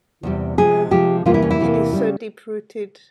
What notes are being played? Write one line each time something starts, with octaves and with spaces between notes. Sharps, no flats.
E2 C3 G3
C3 F3 G#3 G#4
C3 F3 G#3 G4
E2 C3 E3 G3 A#3 F4
E4
C#4
E4
E2 C3 E3 G3 A#3
C#3 G3